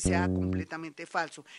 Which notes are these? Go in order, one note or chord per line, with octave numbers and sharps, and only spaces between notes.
F#2